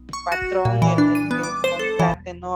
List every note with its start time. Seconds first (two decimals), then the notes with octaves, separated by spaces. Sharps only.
0.13 C#6
0.32 F#4
0.65 A#2
0.82 E3
0.98 D4
1.15 D#7
1.31 B3
1.43 D6
1.64 C5
1.79 A4
2.00 E3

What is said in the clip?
patrón el, el, que contrate, ¿no?